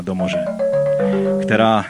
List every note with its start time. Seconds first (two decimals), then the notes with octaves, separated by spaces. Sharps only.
0.19 F#3 E5
0.33 D#5
0.46 A3 D5
0.59 C#5
0.72 D3 C#5
0.86 C#5
0.99 G3 B4
1.13 G4
1.25 G3 C#5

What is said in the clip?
do moře, která